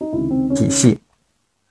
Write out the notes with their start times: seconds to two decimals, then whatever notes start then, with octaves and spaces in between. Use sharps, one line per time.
0.01 D#4
0.13 C#2 C3 D#3 E4
0.30 C4
0.50 C#4
0.68 C#4